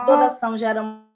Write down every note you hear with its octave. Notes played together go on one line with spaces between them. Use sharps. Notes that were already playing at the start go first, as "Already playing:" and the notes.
Already playing: B3
D4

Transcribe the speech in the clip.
toda ação gera